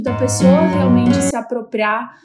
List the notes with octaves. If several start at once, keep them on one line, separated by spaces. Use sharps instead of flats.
G#2
F#3 C#4
G#2
F#3 C#4